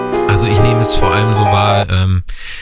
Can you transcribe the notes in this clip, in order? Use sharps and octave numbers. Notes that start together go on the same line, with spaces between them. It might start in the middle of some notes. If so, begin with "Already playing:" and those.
Already playing: B1 B2 G4 B4
F4 G#4
G#4
D#4 G4
G4 B4
G#5
D#5 G5
D5 F5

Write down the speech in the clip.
Also ich nehme es vor allem so wahr, ähm,